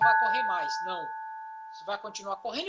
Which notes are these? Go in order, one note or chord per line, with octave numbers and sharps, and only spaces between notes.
A5 F#6 G#6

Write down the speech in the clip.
vai correr mais. Não. Você vai continuar correndo